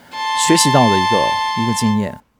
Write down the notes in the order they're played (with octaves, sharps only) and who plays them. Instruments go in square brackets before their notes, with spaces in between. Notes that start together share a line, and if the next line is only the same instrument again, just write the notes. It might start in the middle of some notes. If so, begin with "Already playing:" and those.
[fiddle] A5 C6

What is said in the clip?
学习到的一个一个经验。